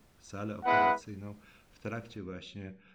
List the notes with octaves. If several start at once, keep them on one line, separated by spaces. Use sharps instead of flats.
G#3 B3 E4 B4 F#5